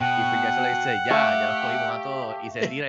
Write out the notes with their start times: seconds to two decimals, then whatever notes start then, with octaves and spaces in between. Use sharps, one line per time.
0.01 B2 F#5 G5
1.11 A3 G4 F5 C#6